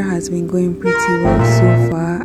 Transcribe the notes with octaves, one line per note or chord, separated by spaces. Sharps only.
A#4
G#1 A3 C4
A#2 E5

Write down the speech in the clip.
has been going pretty well so far.